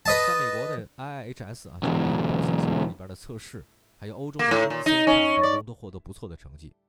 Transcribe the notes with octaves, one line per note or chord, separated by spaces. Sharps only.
B4 D#5 A5
B1 E2
A#3
A2
A#2
D#4
C#4
D5